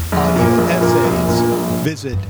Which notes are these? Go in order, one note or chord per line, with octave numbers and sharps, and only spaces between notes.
A#1
A#2 A#3
A#1
A#2 A#3
A#1
A#2 A#3
A#1